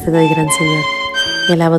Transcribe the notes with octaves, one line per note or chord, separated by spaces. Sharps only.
A5
C6
G6